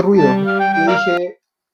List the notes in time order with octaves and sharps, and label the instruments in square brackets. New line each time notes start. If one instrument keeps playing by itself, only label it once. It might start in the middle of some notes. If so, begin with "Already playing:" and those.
[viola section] G3 [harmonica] A5
[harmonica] F5
G5
G5
A#4 D5 F5